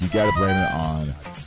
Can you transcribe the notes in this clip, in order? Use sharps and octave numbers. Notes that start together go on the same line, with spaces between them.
E5
B5
D#5
G5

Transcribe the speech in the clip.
You gotta blame it on